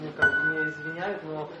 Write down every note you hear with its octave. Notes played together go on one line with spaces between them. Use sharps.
F#6